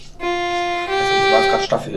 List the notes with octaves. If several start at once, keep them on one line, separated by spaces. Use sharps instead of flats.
F4
G4